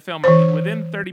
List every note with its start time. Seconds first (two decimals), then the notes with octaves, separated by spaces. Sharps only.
0.24 E3 C5